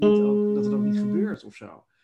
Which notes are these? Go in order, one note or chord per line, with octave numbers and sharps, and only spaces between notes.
G#3